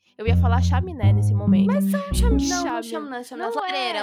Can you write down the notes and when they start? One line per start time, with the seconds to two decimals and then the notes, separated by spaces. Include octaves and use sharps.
0.27 F2
1.03 G#2
1.47 G3
2.11 B1
2.31 C#4